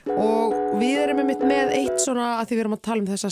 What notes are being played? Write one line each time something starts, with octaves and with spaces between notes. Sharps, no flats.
D4 G#4 B4 F#5
D4 G#4 B4 F#5
D4 G#4 B4 F#5
D4 G#4 B4 F#5
F#4 B4 E5